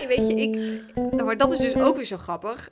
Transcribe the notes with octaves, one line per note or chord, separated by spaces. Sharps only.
A3
B3
C4
C4
C4
C4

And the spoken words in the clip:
ik, weet je, ik... Nou, maar dat is dus ook weer zo grappig.